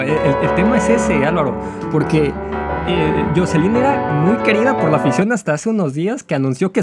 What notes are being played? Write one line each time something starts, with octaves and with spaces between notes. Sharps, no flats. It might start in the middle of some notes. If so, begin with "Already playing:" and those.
Already playing: A2
D2 B4
C#5
A3 B4
C#5
D2 B4
C#5
B4
A3 C#5
B4
F#3 C#5
B4
C#2
A3 A4
F#3
G2
A3
E3
D2
D2
G3
D2
E2 B4
G3
A4
E2
G2
G3
B4
G2
B2 A4 C#5
B3
B2
A2 A4 C#5
A4 C#5
A3
B4 D5
A2 F#5 A5
B2 C#5 E5
B3
B4 D5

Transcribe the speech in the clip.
El, el tema es ese, Álvaro. Porque eh, Jocelyn era muy querida por la afición hasta hace unos días que anunció que